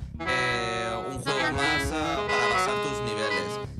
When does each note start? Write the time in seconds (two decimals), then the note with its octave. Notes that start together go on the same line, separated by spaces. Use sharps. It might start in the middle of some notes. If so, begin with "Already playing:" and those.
0.20 E3
0.25 F#3 E4
1.26 G#3 C#4
1.36 E4
1.39 E3 D#4
1.47 D#3
1.52 C#3
1.61 D#3 E4
1.77 C#3
1.90 D#3
2.04 E3
2.16 G#3
2.28 G#3 B4
2.42 G#3
2.53 F#3
2.66 G#3
3.21 C#5
3.30 B4